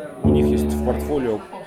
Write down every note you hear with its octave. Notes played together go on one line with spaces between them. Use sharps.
D2